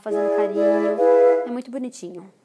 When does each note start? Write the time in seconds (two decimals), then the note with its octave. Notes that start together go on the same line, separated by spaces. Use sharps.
0.08 E4 G#4 D5
0.52 E4 G#4 D5
0.97 E4 G#4 B4 F5